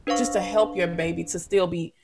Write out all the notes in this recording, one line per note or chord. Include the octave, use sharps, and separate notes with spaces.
D4 B4 C5 F5 C#6